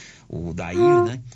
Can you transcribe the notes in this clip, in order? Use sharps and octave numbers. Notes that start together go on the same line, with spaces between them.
F4